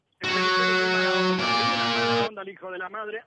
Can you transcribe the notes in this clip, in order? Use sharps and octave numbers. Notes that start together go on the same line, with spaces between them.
F#4 C#5
A#3 D5